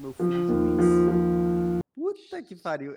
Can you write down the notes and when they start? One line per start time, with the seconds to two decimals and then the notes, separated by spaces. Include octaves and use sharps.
0.19 F3
0.48 D#2
0.79 F3
1.08 F3